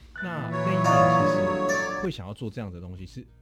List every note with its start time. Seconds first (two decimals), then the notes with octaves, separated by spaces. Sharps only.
0.16 A#2 E3 F#6 A6
0.52 F#3 C#5
0.84 D#4 F4 F#4 D5 A#5 C#6
1.19 G3 D4 A4
1.69 D5